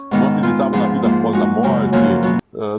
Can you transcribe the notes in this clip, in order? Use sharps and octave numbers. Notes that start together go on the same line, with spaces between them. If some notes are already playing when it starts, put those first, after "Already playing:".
Already playing: C#4
G#2 D#3 G#3 B3 D#4
G#3 B3 F4
G#2 F3 G#3 B3
G#2 F3 A#3
G#3 D#4 F#4
F#2 C#3 G#3
F#2 F3 A#3 C#4 F#4
B2 F#3 B3